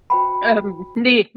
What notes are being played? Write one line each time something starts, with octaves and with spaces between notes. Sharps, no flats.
F#4 C5 G5 B5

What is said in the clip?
Ähm, nee,